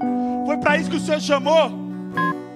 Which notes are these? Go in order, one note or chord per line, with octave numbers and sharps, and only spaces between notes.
B3 F#5
F#3
F3 C6 G#6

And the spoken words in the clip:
Foi para isso que o Senhor chamou.